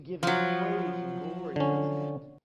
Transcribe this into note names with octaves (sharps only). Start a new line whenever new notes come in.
F3 F#3
D3 C#4